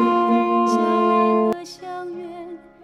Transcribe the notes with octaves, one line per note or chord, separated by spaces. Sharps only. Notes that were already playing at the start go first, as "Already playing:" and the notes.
Already playing: A#3 F4
A#3 F4
A3